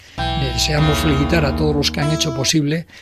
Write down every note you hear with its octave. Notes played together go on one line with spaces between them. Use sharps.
B1 E3 G5
D#2 C#3 E3
E4